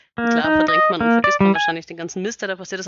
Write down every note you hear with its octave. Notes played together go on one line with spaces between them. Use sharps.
A#3
D#4
D#5
A#3
D5
G3
G#5